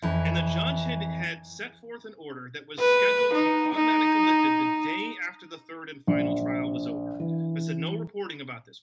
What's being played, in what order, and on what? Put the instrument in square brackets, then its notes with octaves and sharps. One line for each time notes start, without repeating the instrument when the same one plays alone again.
[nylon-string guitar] F2 E3
[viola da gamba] B4
D#4
D#4
[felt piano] A#1
E3